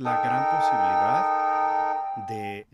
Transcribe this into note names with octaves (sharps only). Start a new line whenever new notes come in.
D#4 A4 A#4 G5